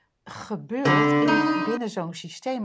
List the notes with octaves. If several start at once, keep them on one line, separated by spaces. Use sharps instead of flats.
D3
D#4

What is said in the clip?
gebeurt in, binnen zo'n systeem.